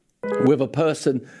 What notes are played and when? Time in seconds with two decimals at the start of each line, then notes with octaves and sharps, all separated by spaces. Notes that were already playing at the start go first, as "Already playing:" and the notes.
0.23 G#3 B4
0.32 G#4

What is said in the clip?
with a person